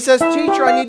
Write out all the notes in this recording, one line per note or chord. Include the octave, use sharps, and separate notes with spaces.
E4 E5
G4
F5